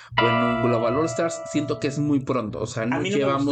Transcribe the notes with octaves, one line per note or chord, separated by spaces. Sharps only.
D5 E5 F5 B5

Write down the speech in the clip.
o en un Global All Stars, siento que es muy pronto, o sea, no llevamos